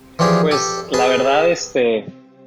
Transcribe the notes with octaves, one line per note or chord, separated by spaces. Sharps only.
E3 F3 D4 G4 G#4
G4 A4
G#4 B4 G#5 A5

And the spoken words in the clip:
Pues la verdad, este...